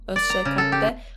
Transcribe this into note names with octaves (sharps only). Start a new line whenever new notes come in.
D5
A#5
C#3
A4
G4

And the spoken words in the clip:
Öz şefkatte